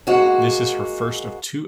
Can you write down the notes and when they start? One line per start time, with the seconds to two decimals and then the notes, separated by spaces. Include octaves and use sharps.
0.07 G#3 A#3 F#4